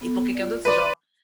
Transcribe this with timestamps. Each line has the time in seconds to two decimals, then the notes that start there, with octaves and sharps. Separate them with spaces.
0.01 B3 A4
0.35 F4 D5
0.65 B4 D5 C6